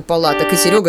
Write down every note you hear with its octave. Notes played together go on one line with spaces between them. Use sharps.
D4 G4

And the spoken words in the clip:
палаток, и Серега